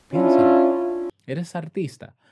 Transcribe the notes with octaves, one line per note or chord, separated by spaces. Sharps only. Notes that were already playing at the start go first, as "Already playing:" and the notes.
C#4 D4 E4 F4